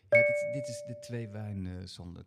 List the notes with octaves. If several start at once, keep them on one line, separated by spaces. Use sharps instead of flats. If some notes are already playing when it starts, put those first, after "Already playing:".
D5 C#7